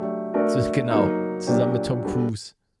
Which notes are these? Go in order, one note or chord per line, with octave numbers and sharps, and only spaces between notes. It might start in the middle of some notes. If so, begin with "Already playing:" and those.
Already playing: F#3 A3 D4 G4
A3 D4 F#4 A#4
F#3 A#3 D#4
A#2 F#3 A#3 D4 G4
G3 D4 F#4 A4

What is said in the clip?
Film. Genau, zusammen mit Tom Cruise